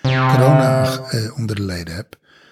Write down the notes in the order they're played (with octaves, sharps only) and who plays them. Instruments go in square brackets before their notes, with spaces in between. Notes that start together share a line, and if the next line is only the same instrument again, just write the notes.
[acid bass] C3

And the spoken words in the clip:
corona onder de leden heb.